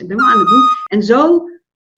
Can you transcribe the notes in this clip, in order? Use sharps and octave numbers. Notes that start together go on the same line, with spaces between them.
F6
D#6
D#6